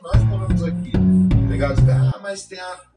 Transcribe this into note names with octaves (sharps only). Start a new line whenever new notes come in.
A2
F3
F#2
A1
C3